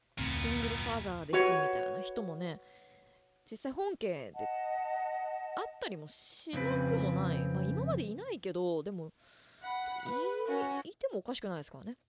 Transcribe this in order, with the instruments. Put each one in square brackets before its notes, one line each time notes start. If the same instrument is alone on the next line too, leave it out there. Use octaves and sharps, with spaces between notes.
[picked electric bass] F1 D2 C4 [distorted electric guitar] A#2 B3
[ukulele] F#4 B4 C#5
[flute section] D#5 F#5 A5
[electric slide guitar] F2 C#3 C4 B4
[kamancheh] F#5 B5
B4
C#4 F#4